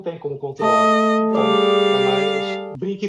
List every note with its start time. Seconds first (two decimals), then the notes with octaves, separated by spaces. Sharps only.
0.61 A3 D#5
1.34 G3 G#4 D5 F5